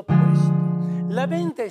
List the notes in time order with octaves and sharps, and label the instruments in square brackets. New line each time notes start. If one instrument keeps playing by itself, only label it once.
[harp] D3 F3 G#3 G#4